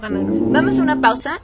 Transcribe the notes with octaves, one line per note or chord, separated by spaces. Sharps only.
F#2
G2
A2
A#2
C3